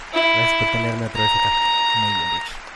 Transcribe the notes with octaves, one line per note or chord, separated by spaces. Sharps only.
E4
A#5